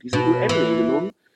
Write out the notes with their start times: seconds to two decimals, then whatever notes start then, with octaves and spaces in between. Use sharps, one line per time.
0.13 B2
0.49 E3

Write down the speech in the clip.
Diese UN-Regelungen